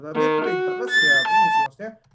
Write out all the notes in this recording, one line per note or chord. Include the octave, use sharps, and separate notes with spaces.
D#3
F#4
A6
A5